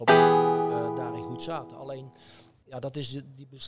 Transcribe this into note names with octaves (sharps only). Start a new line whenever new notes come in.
E3 B3 G4 G#4